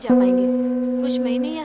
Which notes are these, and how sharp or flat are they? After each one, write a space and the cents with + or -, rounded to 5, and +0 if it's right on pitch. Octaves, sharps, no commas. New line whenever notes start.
B3 +0 C5 -35